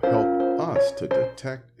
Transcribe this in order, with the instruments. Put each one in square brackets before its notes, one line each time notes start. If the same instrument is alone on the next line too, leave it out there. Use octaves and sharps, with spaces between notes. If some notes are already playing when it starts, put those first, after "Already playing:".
[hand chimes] C#4 F4 A#4 F5 [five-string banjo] C5
[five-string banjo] C5
C#5
C5